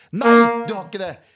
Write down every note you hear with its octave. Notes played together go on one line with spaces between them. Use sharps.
A#3